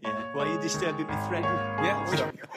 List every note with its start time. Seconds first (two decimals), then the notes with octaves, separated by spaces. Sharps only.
0.05 A#2 C#5
0.39 G#3 C#5
0.74 D#3
1.09 G#1
1.43 A#3 C#5
1.78 C#3 G#4
2.12 D#3 A#4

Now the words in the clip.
Yeah. Why are you disturbing me threading? Yeah, oh, I'm-